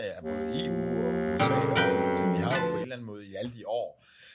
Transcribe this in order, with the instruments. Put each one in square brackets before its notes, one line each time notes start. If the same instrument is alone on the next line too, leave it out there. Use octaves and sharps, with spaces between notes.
[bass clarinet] D#2
[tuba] F3
[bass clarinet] F2 [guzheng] A#2 G3 [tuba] C#3
[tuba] F#2 [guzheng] A#4 B4 G5
[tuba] D2 [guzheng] F3 B4 A5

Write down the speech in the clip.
af både EU og USA og alle mulige ting, mm. de har jo på en eller anden måde i alle de år,